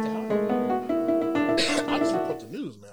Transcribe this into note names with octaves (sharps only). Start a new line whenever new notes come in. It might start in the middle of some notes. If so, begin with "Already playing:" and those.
Already playing: A3
G#3
B3
F#4
E4
E4
E4
D4
E4
D4
D4
E4
F#4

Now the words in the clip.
downer. I just report the news, man.